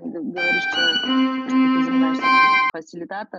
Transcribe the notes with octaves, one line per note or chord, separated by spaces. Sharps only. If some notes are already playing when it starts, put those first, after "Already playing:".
G5
F#6
C4
C4
C4
G5 C6